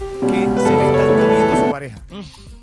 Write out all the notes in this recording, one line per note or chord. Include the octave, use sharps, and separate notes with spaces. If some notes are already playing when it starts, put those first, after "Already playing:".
Already playing: G4
C#2 B2 G3 C#4
B4
F#2 C#3 G3 B3 A4
D5
C#5
A2 E3 A3 C#5
B4
A4
A4
B2 A3 D4 A4